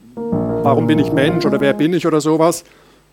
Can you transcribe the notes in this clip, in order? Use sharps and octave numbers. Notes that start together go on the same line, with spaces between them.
A#3
A#1
A#3
A#2
A#3
A#1
D#3
F4
G#3
G#3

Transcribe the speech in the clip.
warum bin ich Mensch oder wer bin ich oder sowas.